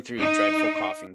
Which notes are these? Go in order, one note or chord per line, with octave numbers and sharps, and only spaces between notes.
D#4